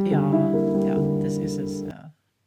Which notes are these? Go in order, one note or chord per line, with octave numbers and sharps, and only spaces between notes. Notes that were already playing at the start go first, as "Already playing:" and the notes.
Already playing: G3
D3
E4
A#3
G3
D3